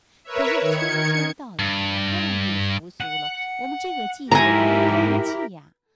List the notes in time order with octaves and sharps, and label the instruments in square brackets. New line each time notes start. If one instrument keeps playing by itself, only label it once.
[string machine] A#4 B4 C#5 E5
D#3 G#6 C#7
[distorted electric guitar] G2
F#5
[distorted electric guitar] G#2 A4 [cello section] E4 G4 A#4 [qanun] G#5 A#5